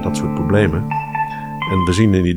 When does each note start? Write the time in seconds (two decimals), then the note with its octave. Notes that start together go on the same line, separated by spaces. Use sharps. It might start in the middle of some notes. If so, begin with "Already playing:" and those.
Already playing: D3 A3 C4
0.91 A5
1.15 A5
1.62 C6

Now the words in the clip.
dat soort problemen. En we zien in die